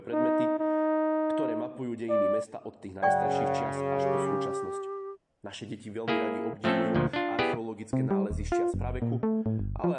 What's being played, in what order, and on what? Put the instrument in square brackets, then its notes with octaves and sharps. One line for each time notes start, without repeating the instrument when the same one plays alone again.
[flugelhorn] D#4
D#4
D5
[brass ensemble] F#2 C#3 [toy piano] D5 G5 C#6 [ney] F#5
[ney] G4
[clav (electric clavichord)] A#3 E4 G#4
F3 A3 C4 C#4 A4
D2 A#2 F3
D4 F4
B3 E4 G4 G#4 D5
[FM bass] C3
G3
D#1
F4
F#1
A#2
A3
A2
G1
F3